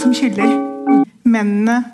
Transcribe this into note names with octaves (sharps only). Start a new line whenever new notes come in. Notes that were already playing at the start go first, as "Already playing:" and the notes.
Already playing: D#4 A#4 C#5
C#4 G#4 C#5
C#4 G#4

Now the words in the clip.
som skiller mennene